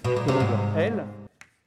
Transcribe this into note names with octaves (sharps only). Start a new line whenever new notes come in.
B2
A#2
C3
G#2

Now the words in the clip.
de longueur L,